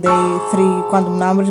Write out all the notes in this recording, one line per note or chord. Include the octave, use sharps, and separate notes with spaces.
G#2 A5 C#6 E6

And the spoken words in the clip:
day three quantum numbers